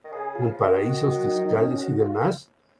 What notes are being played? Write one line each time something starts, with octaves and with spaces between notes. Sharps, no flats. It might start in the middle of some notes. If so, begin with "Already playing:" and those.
D#3
C#3 G#4
F4
F3
D#3 F#4
F#4
F#3
D#4
C#4
F#4
F4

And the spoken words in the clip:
en paraísos fiscales y demás,